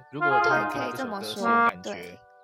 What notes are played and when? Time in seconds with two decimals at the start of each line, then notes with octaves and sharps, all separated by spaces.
0.21 F4
0.31 G#4
0.41 F4
0.51 D#4
1.43 A#3